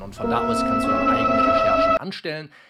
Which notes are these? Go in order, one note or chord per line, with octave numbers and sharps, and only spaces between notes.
A#3 E5
C4
C#4
C4
C#4
C4
C#4
C#4